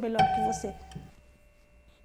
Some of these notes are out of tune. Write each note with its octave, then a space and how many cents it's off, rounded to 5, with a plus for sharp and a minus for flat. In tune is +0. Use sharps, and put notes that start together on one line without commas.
G5 -45